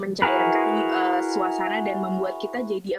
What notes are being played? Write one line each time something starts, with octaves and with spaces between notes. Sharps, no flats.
E4 F#4 G#4 A#4 B4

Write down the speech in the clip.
mencairkan eh, suasana dan membuat kita jadi